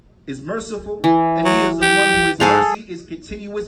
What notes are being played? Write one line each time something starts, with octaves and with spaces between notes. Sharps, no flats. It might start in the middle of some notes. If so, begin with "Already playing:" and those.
E3
F#3
G4
G#2 G#4 A4 F5